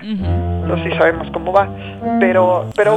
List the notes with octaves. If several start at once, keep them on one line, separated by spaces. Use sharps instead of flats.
F2
E3
C#2
G2
A#3
A2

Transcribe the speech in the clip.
Entonces sí sabemos cómo va. Pero, pero Ah.